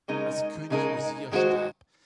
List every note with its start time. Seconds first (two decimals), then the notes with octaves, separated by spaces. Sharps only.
0.08 C#3 G#3 D#4 A#4
0.70 C#3 G#3 D#4 A#4
1.32 D#3 G#3 D#4 F#4 C5